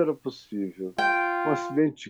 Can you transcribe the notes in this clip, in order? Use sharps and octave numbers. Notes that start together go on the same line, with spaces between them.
F4 G5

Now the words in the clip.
era possível um acidente